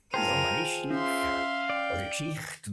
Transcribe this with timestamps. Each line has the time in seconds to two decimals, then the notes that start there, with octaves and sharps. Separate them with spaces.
0.14 F4 G#4 A#4 C5 G5 A5 D#7 F7
0.90 C#4 E5 F5 C6
1.70 D5 G5